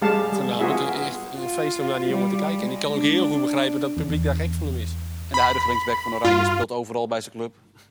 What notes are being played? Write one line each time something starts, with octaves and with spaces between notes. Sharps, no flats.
G3 G#3 G4 F5 A5
G3
B3 F4 F#4 G#4 E5
F4
G3
G#3
D4
E2
B5
G2 F4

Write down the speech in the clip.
voornamelijk. Echt een feest om naar die jongen te kijken. En ik kan ook heel goed begrijpen dat het publiek daar gek van hem is. En de huidige linksback van Oranje speelt overal bij zijn club.